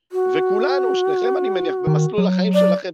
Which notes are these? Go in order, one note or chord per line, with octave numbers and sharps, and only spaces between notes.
F#4
D#3
F#3
D5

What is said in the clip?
וכולנו, שניכם אני מניח, במסלול החיים שלכם,